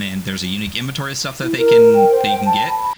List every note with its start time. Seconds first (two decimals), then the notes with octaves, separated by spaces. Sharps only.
1.40 E4
1.57 A#4
1.94 G5
2.11 C5
2.25 G5
2.45 A5
2.65 B5